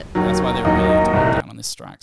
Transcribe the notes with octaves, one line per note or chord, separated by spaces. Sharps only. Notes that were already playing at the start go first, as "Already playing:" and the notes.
D#2 D#3 F#3
D#2 D#3 F#3 D#5
C2 C3 E3